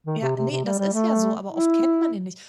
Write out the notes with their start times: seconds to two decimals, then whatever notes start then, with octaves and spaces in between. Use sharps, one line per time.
0.07 D#3
0.22 C3
0.36 C3
0.50 C3
0.65 G3
0.79 G3
0.93 A3
1.51 E4